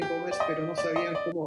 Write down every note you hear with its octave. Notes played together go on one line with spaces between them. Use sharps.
G4
D5
D#5
D5
D#5
D5